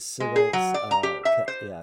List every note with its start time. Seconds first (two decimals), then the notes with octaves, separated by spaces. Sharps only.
0.20 G#3
0.36 G#4
0.53 F#3
0.74 D5
0.91 A#5
1.03 G4
1.25 E5
1.48 C5